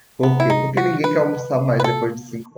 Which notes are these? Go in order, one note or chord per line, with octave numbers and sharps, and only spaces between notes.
B3
E4
D#4
F#4
B4
B4
A4